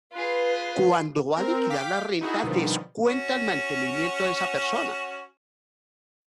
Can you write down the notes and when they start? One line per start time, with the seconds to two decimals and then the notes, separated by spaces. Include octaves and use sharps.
0.13 F4 G#4 B4
1.36 C4 A#4
1.70 F5 G5 D6 B6
2.21 D#4 E4 F#4 G#4
2.43 B2 D3 D#3 F3 G3
3.03 C#4 F#4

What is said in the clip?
cuando va a liquidar la renta, descuenta el mantenimiento de esa persona.